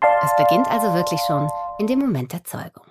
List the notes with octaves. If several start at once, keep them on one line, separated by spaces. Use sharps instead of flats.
D5 F5 A5 C6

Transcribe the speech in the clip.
Es beginnt also wirklich schon in dem Moment der Zeugung.